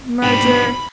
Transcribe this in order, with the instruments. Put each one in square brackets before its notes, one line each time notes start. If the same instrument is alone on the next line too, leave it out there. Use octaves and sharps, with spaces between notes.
[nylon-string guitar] G#2 D4 G5 [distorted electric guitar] B2 G3 [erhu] B5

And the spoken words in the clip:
merger.